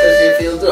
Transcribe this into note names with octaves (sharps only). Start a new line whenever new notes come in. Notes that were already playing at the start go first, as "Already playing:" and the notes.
Already playing: D5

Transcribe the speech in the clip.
That shit feels good.